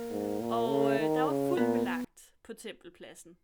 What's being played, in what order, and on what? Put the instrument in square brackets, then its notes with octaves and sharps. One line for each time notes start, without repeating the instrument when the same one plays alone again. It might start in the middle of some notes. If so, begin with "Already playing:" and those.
Already playing: [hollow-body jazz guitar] A#3
[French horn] G#2
A#2
C#3
D#3
C#3
[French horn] A#2 [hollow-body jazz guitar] B3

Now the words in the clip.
Og øh, der var fuldt belagt på tempelpladsen.